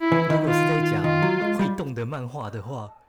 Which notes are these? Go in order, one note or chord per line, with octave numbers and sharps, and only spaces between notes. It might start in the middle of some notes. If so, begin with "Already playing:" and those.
Already playing: E4
E3
D#3
F4
D#3 F4
F#3
G#3
G3